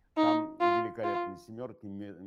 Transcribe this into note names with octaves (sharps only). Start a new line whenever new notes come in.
D#4
F4
F4